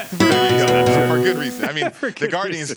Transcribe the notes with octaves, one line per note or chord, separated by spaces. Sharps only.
E4
B2 F#4
B2
E2
B2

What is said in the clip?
For a there you reason, go. I'm For- sure. For good reason. I mean, the Guardians reason.